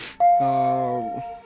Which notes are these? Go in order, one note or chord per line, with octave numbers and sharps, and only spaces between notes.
F5